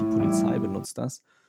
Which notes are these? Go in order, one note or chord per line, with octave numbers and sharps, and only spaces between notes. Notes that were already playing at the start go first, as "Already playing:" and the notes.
Already playing: A2
G3 E4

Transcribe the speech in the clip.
die Polizei benutzt das.